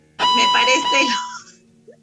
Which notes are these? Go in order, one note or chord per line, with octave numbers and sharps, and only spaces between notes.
B5
B5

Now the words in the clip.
me parece. lo-